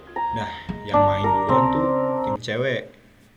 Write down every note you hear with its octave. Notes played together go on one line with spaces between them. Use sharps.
A#5
G#3
G1 D4
A#4
C#3 C4 A#4